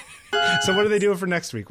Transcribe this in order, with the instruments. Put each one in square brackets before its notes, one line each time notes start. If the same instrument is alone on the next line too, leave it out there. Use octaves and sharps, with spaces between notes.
[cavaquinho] G#4 F5 [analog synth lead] F#6